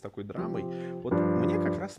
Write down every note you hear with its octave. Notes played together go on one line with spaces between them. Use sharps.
C3 F3 C4 G4
G2 F3 D4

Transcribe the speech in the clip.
такой драмой. Вот мне как раз